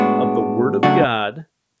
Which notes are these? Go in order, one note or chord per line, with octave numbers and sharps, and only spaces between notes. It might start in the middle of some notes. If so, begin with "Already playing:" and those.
Already playing: A2 G#3 B3 D4 F#4
C#3 F#3 A3 D4 F#4